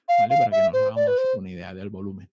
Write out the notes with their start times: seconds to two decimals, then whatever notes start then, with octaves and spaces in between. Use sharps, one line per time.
0.08 F5
0.30 F5
0.52 E5
0.73 C5
0.95 D5
1.07 B4
1.18 C5